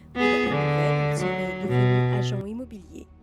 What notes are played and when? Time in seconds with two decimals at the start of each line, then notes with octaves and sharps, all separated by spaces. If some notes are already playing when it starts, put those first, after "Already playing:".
0.16 B3 G#4
0.50 D3
1.21 F#3
1.68 B2